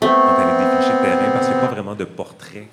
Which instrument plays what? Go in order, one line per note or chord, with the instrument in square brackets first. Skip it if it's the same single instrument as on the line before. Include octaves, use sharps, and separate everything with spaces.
[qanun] A3 [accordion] B3 C4